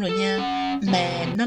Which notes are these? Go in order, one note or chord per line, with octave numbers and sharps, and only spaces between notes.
A4
C#4 F#5
C3 B3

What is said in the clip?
rồi nha mà nó